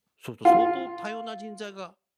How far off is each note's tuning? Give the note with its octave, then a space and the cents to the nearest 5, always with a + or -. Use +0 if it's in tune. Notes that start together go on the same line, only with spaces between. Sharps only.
F4 +0